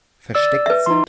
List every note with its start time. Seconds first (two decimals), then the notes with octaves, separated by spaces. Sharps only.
0.35 D5 E6
0.66 B4 E5
0.86 D#4 C6